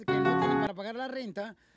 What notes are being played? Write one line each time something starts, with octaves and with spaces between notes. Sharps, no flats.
C#3 F#4
F3 F#4
C#3 G#4